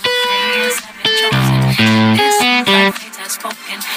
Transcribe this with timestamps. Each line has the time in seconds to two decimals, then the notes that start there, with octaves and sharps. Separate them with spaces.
0.05 B4
1.06 A4
1.32 C2
1.79 A2
2.19 G#4
2.40 B3
2.68 G3